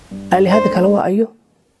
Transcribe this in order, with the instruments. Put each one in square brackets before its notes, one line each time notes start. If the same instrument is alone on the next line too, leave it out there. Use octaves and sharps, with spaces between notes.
[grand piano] G2
G2
[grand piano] D4 [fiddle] C5
[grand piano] A3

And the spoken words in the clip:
Aalihada kale waa ayo